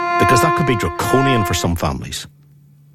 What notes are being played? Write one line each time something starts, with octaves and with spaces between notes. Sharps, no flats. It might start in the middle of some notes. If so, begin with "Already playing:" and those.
Already playing: F4
F4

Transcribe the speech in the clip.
Because that could be draconian for some families.